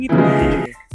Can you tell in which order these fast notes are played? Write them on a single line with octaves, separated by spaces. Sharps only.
E3 C#3 F3 G#3